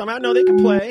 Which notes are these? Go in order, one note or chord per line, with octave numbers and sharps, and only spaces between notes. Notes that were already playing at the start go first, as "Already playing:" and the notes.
F#4
G#3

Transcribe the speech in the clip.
I mean, I know they can play.